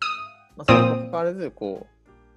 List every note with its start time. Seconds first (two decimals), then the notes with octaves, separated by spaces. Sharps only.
0.02 D#6
0.68 A#2 C4 D#6